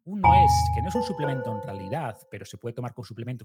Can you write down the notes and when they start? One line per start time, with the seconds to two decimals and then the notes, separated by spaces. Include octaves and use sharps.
0.24 E2 A2 C3 G#5 A#5
0.95 B4 A5
1.24 C5